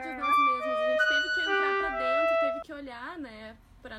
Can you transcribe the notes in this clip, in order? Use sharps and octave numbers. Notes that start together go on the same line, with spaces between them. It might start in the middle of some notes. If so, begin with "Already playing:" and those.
D6
D#5
F#6
G4
E5